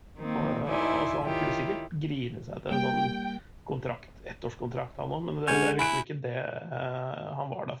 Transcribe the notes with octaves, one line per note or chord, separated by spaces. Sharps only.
D#3 A#3 C4
D#4 E4 D5 E5 G#5 C6
D#3 E4 F4 G4 C#5
G3 A#3 G5
D3 G#3 C#4 G6
E4 G#5 F#6 D7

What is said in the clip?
Og, altså, han kunne sikkert grine seg til en sånn kontrakt, ettårskontrakt, han òg, men det, det, er liksom ikke det eh, han var der